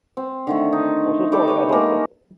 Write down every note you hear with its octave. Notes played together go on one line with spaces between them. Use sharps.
C4
D3 D#3 A3
D#4
G3 D#4 A4 D6
B4 C#5
G#3 A#3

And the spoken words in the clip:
Og så står det i vers 8.